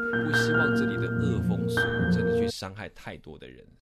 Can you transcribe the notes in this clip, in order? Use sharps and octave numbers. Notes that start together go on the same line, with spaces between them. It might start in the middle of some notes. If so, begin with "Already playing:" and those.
Already playing: A#3 F6
A#2 G6
A#3 G6
A#2 F6
A#2
A#2
F2
F2
A#3
A#3 G6
F2
A#3